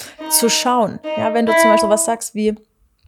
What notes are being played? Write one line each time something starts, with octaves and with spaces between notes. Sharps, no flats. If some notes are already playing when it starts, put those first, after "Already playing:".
D#4
D#4
E4